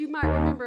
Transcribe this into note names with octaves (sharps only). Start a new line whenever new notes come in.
D#2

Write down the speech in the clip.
you might remember